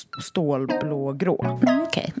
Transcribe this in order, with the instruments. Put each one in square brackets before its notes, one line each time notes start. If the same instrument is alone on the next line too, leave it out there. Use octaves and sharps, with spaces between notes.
[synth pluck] E6
B3 D4 D#4 C5 D#5
B2 F#3 A3 C#4
D#5 E5 A#5 C6 D#6 G#6